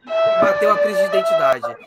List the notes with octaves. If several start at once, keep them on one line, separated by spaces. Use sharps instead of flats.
E5
D5
E5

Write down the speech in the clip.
Bateu a crise de identidade.